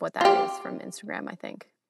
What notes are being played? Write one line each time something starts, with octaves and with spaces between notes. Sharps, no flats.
F4 G4